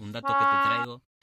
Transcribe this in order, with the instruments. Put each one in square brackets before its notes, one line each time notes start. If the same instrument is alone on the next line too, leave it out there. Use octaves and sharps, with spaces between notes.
[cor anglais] C#4